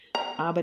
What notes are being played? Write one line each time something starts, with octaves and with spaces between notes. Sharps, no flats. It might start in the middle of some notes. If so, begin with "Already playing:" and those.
A#5